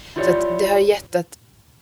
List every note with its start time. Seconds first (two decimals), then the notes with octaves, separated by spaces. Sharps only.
0.16 E4 F4 G4 A#4 C#5 D5